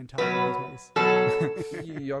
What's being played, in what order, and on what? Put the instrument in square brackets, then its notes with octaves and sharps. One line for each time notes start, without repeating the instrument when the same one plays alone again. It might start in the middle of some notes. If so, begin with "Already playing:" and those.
[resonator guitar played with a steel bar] B2 F#3 B4
B2 F#3 A4